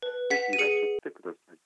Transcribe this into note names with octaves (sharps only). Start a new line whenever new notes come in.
B4
F#5 B6
D#7
G#4 C#7